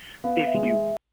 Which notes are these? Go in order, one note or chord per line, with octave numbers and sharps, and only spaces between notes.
B3 F5
E5
G#3
E5